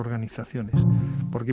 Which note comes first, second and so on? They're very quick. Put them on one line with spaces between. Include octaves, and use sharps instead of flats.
C#3 F3 A#2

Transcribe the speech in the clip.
organizaciones, porque